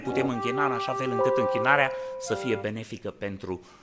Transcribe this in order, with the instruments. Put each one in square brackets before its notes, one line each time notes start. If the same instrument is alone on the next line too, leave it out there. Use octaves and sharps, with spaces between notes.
[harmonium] G2 B2 C#4
G4
[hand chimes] C5 B5
[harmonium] G3 F5